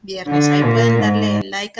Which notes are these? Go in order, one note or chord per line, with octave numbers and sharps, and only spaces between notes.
D3
A#2
G#2